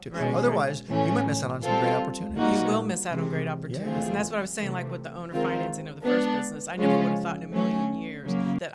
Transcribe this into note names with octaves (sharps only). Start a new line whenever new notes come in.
B2 G#3 C#4
A2 E3 A3 C#4
G3 C4 F4 A4
G3 A#3 D#4 F#4
C3 E3 G#3
E3 A3 C4 F4 G#4
C3 E3 A3
D#3 G#3 C4 F4 A#4
G#3 B3 D4
C#3 F3 G#3 C#4 F4
F#3 A3 C#4
C#3 F#3 A#3